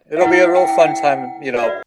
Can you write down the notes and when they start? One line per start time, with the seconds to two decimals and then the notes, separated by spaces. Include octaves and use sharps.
0.17 E5
0.21 E4 B4 F#5
0.57 G5
0.69 G5
0.80 F#5
1.58 D5
1.63 F#4 B4 E5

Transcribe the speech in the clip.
It'll be a real fun time. You know,